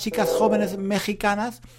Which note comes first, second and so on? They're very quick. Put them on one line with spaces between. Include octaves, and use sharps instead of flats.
E3 F#2 C3 A2 D#3